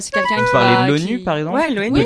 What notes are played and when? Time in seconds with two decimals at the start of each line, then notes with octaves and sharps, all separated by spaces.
0.13 C#5
0.25 B5
0.36 B4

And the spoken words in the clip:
C'est quelqu'un Vous qui parlez va- de l'ONU, qui- par exemple Ouais, l'ONU.